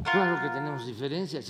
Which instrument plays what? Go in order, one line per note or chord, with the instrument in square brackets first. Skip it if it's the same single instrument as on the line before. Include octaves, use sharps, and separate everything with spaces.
[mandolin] F4 A#4 F#5